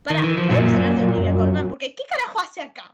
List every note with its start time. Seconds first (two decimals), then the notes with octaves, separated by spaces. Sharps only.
0.10 D#3
0.24 E3
0.38 F3
0.50 F#2 A#2 F#3
1.18 F#2